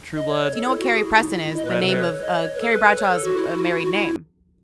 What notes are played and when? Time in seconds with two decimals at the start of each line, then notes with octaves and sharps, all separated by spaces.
0.16 D#5
0.29 C#5
0.41 C#5
0.54 A4
0.67 E4
0.80 F#4
0.93 G#4
1.05 E4
1.18 D#4
1.31 E4
1.44 E4
1.56 D#5
1.65 B4
1.70 C#5
1.79 A4
1.88 B4
1.99 C#5
2.22 D#5
2.34 C#5
2.55 B4
2.60 A4
2.72 B4
2.98 C#5
3.11 A4
3.24 F#4
3.37 E4
3.50 E4
3.57 F#4
3.63 E4
3.71 F#4
3.78 E4
3.85 F#4
3.93 E4